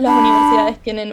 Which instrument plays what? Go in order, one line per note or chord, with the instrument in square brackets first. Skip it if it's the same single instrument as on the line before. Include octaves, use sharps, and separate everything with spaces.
[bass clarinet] D4 [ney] B5